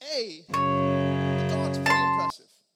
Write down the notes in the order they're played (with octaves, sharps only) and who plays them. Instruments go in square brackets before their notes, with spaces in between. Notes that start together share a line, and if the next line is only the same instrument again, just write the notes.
[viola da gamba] F#2 C#3 [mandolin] C#5
[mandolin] A5 C6